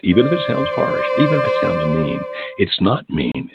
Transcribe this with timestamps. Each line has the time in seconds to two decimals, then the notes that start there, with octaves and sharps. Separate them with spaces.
0.15 C5 D5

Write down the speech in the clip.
Even if it sounds harsh, even if it sounds mean, it's not mean.